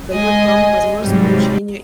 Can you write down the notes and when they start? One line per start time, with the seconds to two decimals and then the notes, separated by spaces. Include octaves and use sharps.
0.10 G#3 D#5 G#5
1.03 G#2 C3 F#3 G3